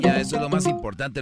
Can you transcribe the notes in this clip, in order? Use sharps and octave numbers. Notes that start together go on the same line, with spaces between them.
C2 F2 F#3 B3 F5 A#5
C2
A#3 A#4
F#3
F4 D#6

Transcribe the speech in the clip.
ella, eso es lo más importante.